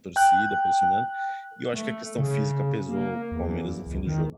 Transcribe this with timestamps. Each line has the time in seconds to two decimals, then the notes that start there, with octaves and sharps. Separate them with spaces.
0.16 G5 F#6
1.74 A3
2.18 C#3
2.89 A#3
3.32 E2
3.87 C#2
4.07 D#3